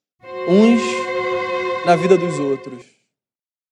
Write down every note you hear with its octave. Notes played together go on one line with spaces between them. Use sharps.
F#4 C5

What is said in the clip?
uns na vida dos outros.